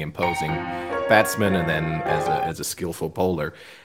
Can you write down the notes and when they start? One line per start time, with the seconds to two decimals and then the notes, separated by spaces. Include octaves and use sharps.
0.23 G5 A#5 C#7
0.48 F2
0.90 C#4 A#4 C#5
1.46 G2 F3
2.06 G4 G#4 C5 D5 G#5
2.26 G5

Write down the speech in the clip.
imposing batsman and then as a, as a skillful bowler.